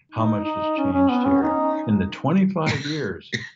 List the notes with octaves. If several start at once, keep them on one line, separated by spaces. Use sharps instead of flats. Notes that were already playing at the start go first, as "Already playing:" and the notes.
D#4
D#4
C#4
C#4
B3
C#4
D#4